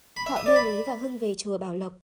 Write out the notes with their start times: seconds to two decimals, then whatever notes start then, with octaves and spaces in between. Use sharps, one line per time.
0.17 B5
0.26 E5
0.36 D#6
0.46 D5
0.56 B5